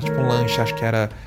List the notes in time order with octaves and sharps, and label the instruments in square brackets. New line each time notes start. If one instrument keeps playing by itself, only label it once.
[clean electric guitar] D#3 A3 [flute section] A#4 C#5 A#5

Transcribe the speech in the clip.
Tipo, um lanche, acho que era,